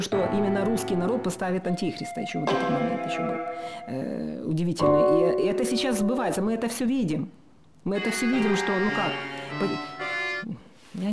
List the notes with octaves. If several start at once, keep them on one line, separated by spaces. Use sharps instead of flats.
D#2 A2 C3 F#4 E5
F5
E3 C4 G4 C5
F#4 D5 C6 C#6
F#4 G#4
F#2 A#3 G4 D#5
C#3 C#4
D3 E5
F4 F#4 D5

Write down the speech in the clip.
что именно русский народ поставит антихриста, еще вот этот момент еще был э, удивительный. И, и это сейчас сбывается, мы это все видим. Мы это все видим, что, ну как, я